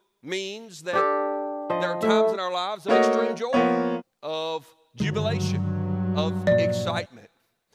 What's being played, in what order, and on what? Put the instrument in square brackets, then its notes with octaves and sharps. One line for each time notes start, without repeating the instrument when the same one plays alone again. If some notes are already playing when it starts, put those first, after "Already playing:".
[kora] D4 G4 A4
F3 D#5
[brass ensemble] A3 [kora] E4 E5
[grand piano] A3 A#3 F#4 C#5 D#5
F3 A#3 B3 C#5
[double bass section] G2 F#3 [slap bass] D3 D#3 G#3
[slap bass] A#2 F3 [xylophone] D5